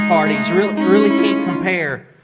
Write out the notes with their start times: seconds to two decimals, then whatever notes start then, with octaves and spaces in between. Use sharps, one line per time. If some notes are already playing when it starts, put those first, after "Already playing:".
Already playing: G#3 D#4
0.26 G#3
0.35 A3
0.77 C#4 D#4
1.10 E4
1.18 F4
1.49 F4